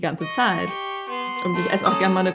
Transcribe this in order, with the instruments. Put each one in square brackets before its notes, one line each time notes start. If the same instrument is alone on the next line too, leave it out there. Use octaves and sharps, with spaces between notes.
[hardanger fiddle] D#5 [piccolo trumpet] C#6
[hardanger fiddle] G4
[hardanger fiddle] B3 [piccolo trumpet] C6
[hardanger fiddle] A3
[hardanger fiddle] C#4 A4 [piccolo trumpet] A#5 [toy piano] D#6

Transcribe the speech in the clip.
ganze Zeit. Und ich esse auch gerne mal eine